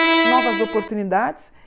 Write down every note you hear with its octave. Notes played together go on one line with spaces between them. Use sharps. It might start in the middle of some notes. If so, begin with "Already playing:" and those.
Already playing: E4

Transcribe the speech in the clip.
Novas oportunidades